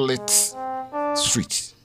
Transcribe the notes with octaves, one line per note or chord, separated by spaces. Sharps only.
G#3
C4
D4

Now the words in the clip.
lit street